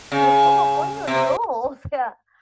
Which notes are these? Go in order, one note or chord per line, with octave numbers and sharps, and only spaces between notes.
C#3
C3